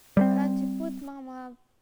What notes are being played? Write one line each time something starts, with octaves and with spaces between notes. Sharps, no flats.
G3 A3 C4